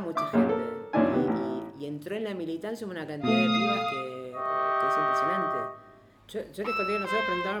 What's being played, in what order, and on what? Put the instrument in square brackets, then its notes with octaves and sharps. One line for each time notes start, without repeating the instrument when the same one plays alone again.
[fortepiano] E5 D6
A#1 F#2 A#2
A4 A#4
B1 F#2 A#2 D4 E4 G#5
C3 D#3 B3
A1 E4
[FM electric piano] B2 A3 [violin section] F5 D#6
[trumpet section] G4 D#5 E5 C#6
[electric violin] E6
C5